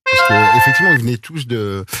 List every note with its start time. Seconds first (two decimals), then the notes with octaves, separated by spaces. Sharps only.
0.06 C5
0.18 F5
0.30 A5
0.42 A5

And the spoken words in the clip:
Parce que effectivement, ils venaient tous de